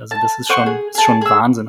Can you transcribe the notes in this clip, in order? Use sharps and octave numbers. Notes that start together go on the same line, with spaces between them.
A5
C5 F#5 C#6
G#4
G#4 A5
G#4 E6